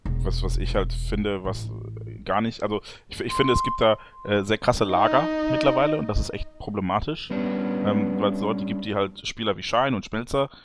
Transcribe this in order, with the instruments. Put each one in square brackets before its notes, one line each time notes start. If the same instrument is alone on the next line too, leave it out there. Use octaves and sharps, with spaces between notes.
[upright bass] E1
A1
[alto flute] C6
[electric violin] D#4 D#5
[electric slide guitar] G3 C#4 D4 [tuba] B3